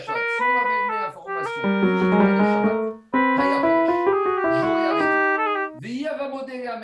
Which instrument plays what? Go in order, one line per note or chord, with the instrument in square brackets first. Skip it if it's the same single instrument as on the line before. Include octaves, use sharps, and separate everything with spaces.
[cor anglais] A4
A#4
B4
B4
A4
G4
A#4
[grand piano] G3
F#3
F#3
G#3
G3
G#3
A3
[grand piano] C4 [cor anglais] B4
[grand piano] C#4 [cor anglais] B4
[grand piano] E4 [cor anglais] B4
[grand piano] F4 [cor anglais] B4
[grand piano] G4
[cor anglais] G#4
[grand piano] F#4
[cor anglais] G4
[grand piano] E4
[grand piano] E4 [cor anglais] F#4
[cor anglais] G#4
[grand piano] D#4 [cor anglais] G4
[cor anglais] A4
G#4
G4